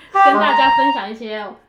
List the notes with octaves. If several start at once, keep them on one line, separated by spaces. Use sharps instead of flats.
G4
G#3
A#5